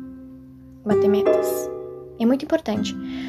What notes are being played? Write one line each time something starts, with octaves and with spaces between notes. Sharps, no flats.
D4 F#4 A4 B4 D#5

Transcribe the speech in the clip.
Bater metas. É muito importante.